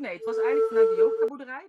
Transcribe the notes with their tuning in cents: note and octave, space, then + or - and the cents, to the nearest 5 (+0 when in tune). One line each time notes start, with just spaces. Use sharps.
A4 +20